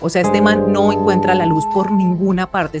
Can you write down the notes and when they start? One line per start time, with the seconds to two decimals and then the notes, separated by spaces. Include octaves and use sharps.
0.24 G2 G#3 C5
0.84 A5